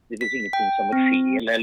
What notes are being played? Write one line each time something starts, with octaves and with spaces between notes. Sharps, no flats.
B6
G5
C4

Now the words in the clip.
Det finns ingenting som är fel.